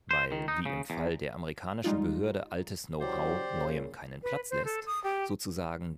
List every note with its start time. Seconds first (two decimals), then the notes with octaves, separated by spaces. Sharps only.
0.11 C5
0.32 D#3
0.48 D#4
0.66 C#3
0.90 E2
1.84 G3 G#3 D#4 F4
3.00 C#3 E3 F#3 G4 C5 D5
3.53 A#2 C#3
4.23 B4
4.50 C5
4.65 A4
4.86 D#6
5.04 G4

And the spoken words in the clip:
weil, wie im Fall der amerikanischen Behörde, altes Know-how neuem keinen Platz lässt, sozusagen